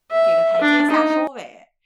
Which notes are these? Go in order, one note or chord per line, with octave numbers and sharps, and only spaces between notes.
E5
D4
D#4